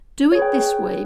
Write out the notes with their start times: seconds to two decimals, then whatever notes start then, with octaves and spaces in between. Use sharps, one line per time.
0.32 C#5
0.35 G#4
0.39 B4
0.42 G5